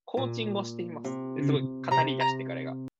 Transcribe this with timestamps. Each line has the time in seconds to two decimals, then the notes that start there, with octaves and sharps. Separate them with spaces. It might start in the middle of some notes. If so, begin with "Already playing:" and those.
0.17 A#2
1.04 C3
1.91 C3 A#5
2.21 A#5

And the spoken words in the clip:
コーチングをしていますってすごい語り出して彼が。